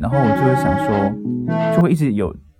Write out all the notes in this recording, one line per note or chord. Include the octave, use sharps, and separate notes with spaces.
D#3 C#4
F#3
D#3
D#4
G#3
B2
E3 A3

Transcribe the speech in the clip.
然后我就会想说，就会一直有